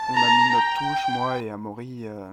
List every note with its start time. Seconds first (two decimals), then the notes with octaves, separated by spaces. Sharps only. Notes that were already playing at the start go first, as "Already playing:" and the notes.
Already playing: A5
0.15 A#5
0.54 G5